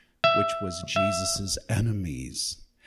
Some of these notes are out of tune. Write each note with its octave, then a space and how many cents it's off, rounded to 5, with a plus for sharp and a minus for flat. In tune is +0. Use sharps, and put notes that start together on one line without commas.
E5 +10
E5 +20